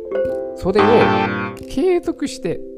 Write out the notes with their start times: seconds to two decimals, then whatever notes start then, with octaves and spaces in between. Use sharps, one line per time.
0.12 G4 C5
0.78 G#2 G4 A4 C#6 D#6
1.01 G2 A#2